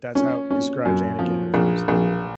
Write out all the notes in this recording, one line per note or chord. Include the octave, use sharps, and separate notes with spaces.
C#4
C#4
F#2
F3
A#1
A#1